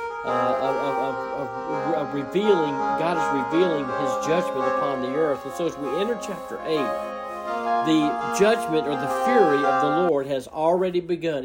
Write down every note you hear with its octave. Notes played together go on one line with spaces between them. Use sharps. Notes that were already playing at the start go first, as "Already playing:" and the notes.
Already playing: A#4
G#4
C4 G#4
G4
G4 A#4
C4
C4
G4
G4
C4
G#3 G#4
C#4
G#3
G#4
G#3 A#4
C#4
G#3 G#4
G#4
G#3 A#4
C#4
G#3 C#5
G4
G#3 C5
C#4
G#3 C5
G4
C4 C#5
F4
C4
G#4
C4
F4
C4
G#4
G#3
C4
G#3
F4
G#3 D#5
C4
G#3
F4
A#3 F5
F4 G#5
A#3
G#4 F5
A#3 F5
F4
A#3
G#4
C4 G5
G4 G5
G4 G#5
C4 G5
C4 F5
G4